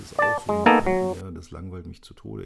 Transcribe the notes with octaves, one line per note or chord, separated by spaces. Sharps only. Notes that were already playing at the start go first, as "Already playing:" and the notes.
D5 A5
G#3
A#3 B3 D#4 A4 G#5 A#5
F#3